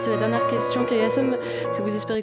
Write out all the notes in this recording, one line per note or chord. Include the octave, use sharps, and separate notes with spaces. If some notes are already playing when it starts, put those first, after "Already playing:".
Already playing: A#2 C#5
A#2 D#5
A#2 C#5
A#2 B4
A#2 A#4
A#2 B4
A#2 A#4
A#2 B4
E3 C#5
E3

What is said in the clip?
c'est la dernière question. Quelle est la somme que vous espérez